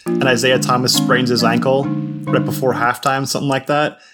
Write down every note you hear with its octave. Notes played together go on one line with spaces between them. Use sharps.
F3 A#3 D4 F4
D3 G#3 D4
D#3 G#3 C4 D4
F3 A#3 D4
D3 G#3 D4 D#4
D3 G3 D4 D#4
D4